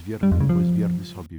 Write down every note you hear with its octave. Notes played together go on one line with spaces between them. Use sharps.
G3
F2
C#3
F3